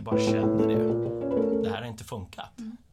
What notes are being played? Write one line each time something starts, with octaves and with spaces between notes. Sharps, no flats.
A2 B4
A2
A2
A3
A#2
A#2
A#2
C#4
B4
A3 A#4
A3